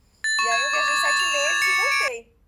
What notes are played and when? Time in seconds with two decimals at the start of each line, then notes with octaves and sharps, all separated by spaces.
0.24 A6
0.39 C#6
0.52 G#6
0.73 D6
0.88 A6
1.06 A6
1.19 F7
1.32 E7
1.47 G#6
1.62 C#7
1.92 D7